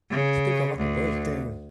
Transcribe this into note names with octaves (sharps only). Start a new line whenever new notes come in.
C#3
D2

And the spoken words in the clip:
Você tem um cavaco banjo? Tenho.